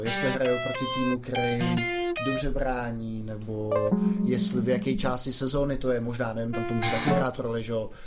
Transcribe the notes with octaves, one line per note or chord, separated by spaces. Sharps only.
G3
E5
C5
G5
F3
F4
D#5
C5 D5
F#3 G#3
F4
A#2 D3 G5
F3 A3 C#5 F#5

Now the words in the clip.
jestli hrajou proti týmu, který dobře brání, nebo jestli v jaké části sezóny to je, možná nevím, tam to může taky hrát roli, že jo?